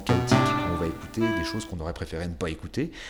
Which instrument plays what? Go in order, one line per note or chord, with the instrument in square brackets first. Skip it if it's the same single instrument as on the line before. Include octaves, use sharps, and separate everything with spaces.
[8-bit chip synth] B2
[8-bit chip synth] A2 C3 [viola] D4
[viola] E4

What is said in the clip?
chaotique. On va écouter des choses qu'on aurait préféré ne pas écouter.